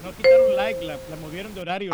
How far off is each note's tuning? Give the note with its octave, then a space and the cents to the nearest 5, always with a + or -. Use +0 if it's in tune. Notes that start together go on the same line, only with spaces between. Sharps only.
C5 +5